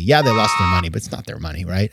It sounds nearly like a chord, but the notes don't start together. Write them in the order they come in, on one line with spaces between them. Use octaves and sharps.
A#5 D#6 C#6 E6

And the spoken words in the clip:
Yeah, they lost their money, but it's not their money, right?